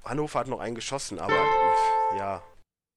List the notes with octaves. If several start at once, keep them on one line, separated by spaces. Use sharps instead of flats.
A4 C5